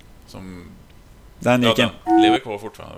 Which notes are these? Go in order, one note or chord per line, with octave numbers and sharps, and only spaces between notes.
E4 F#5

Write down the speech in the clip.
Som Den ja, gick in. den lever kvar fortfarande.